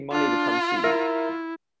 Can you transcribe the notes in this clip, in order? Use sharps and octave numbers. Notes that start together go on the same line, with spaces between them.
D4 F4
E4 A#4 E5 A#5